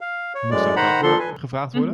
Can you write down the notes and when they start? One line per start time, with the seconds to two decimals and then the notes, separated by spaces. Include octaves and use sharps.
0.01 F5
0.35 C#5
0.51 F#2 A2 G#3 D5
0.76 D#3 C5 F#5 A#5 B5
1.03 A#2 F3 A4 C6
1.19 B4 G#5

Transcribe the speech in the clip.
moest daar geld voor gevraagd worden.